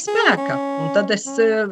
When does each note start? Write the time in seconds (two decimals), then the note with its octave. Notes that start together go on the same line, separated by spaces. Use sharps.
0.08 G#4
0.37 C#4
1.26 C#4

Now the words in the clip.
spēka. Un tad, es, eh,